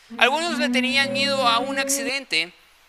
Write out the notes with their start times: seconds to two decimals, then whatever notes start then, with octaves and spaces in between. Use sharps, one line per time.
0.12 A#3
0.50 B3
0.87 B2 G#3 C#4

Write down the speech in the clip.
Algunos le tenían miedo a un accidente